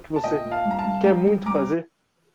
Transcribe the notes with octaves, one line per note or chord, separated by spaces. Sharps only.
A5
A#2 D#5 G5
A#2
F5 A5
G3
A#5
F5 A5
G3
G3 G5 A#5
G3
G3 A#5 D6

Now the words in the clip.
que você quer muito fazer?